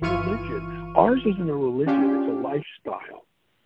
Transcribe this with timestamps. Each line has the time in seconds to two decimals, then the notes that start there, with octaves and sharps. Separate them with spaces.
0.01 G1 E3 F4 C#6 F6 D#7
1.86 C#4 D4 F4 G4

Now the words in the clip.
religion. Ours isn't a religion, it's a lifestyle.